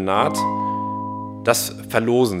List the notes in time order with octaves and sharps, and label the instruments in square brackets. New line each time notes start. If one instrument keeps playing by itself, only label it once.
[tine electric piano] G#2 G#3 C4 [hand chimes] C6
[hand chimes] B5
B5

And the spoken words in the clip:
Naht, das verlosen